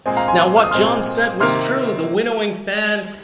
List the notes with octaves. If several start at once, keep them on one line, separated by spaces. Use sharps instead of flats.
A#2 G#3 C4 D#5 G#5
F5 A#5
G#5 C6
F6
D#6
A#2 G#3 C4 C6 F6
C3 D#3 A#3 C6 F6